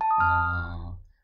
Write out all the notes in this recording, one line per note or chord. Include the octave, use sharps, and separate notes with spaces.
A5
D#6
F6